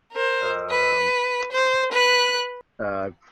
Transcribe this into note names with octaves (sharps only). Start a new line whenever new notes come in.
A#4 C5
B4
C5
B4 F#6